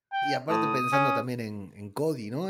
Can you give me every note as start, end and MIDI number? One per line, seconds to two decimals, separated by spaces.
0.12 0.35 79
0.50 0.76 45
0.50 1.22 87
0.92 1.19 61